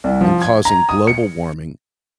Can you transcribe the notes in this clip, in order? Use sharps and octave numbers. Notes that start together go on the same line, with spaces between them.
C2
F3
G#6
A#5
D#6
C#7